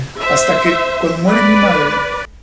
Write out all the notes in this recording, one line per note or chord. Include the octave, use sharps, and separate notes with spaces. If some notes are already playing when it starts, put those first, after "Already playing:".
C5 E5
B4 D5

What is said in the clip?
Hasta que cuando muere mi madre,